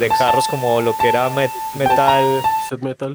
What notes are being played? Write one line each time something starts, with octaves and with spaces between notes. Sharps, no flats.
A5
A5
A5
G5
A5
A#5
A5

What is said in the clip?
desde carros como lo que era Met- Metal, Twisted Metal.